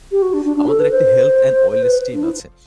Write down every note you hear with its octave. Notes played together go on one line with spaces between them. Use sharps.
G4
F#4
D4
D4
D4
A4
B4
C5
C5
B4
D4
E4